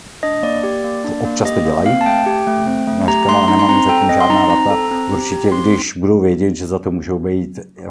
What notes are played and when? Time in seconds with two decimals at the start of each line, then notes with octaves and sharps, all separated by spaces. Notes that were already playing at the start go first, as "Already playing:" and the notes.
0.23 D4 D#5
0.43 A#3 D5
0.63 G4
0.84 A#3
1.04 D4
1.25 A#3
1.45 G4 D#5
1.65 A#3
1.86 C4 F5
2.01 A5
2.06 A3 G5
2.26 G4
2.47 A3
2.67 C4
2.87 A3
3.08 G4 A#5
3.28 A3 C6
3.48 D#4 A#5
3.59 C6
3.69 C4 A#5
3.89 A4 G5
4.09 C4 D#5
4.20 C6
4.30 D#4 A#5
4.50 C4 A#5
4.70 A4
4.91 C4
5.11 G4
5.32 G4
5.52 C4 C6